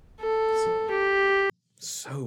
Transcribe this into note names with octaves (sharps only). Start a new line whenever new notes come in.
A4
G4